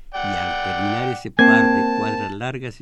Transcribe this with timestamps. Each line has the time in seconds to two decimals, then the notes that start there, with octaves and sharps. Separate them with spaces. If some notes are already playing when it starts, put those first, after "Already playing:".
0.14 D5 F#5 G5
1.39 A#3 C4 A5 G#6